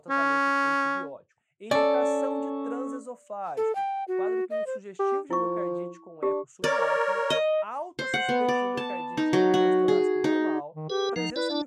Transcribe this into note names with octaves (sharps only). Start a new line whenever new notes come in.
C#4
C#4 A4 D5
A4
G5
F#4
D#5
C5
G4
F3 E4 C#6
D4 G4
A#4 C#5 D5
D#5
C5
F#5
B3
D5
A5
D#4
F#3
F#4
G#4
D#4
D#3
G4 G#4 B4
F3 D#4 F#5
E4 B4 D5
D4